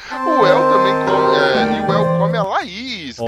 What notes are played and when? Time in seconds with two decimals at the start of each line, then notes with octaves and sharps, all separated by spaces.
0.11 C4 C5 A5
0.41 D#3
1.08 F#4 G4 A#4
1.38 F6
1.53 D#2 A3 D5 G5
1.88 E3 C5